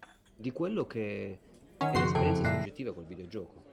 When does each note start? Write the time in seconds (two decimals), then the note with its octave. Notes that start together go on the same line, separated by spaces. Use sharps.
1.81 D#3 C#4 F#5
1.95 F#2 C#3 F3 C#4 F#4 G#4 C6 C7
2.15 F2 C3 A4 G5 A5 D7
2.29 E4
2.44 A#2 E5 F#6 A#6 C7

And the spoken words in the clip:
di quello che è l'esperienza soggettiva col videogioco.